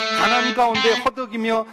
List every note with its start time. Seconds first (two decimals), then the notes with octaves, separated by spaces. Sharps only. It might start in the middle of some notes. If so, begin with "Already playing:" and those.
Already playing: A3
0.75 C4
0.86 B3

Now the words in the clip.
가난 가운데 허덕이며